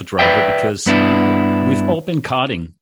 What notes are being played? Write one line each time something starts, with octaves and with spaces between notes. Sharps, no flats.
B4 C5 D5 E5 G5
G2 B3 D4 E4